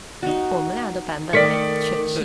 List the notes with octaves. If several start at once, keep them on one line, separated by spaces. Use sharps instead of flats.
D#4 F#4
D#3 A3 D5 B6 C#7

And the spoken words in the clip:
我们俩的版本来诠释。